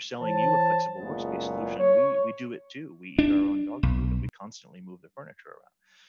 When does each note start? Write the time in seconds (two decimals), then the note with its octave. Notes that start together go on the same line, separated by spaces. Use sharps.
0.21 E3 C5 C#5 A5
1.01 F#1 C#2 A#2 G#3 A3 B3
1.79 C#5
3.19 D4
3.83 B1